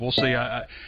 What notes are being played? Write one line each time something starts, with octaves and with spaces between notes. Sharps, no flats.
E5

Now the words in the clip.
We'll see. I, I,